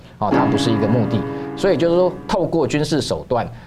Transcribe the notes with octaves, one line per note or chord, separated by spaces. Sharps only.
C2 G2 C#3 G#4